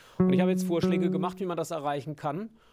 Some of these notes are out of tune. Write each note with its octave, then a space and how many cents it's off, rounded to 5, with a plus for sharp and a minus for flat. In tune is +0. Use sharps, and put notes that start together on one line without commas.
F#3 -5
F#3 +5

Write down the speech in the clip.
Und ich habe jetzt Vorschläge gemacht, wie man das erreichen kann.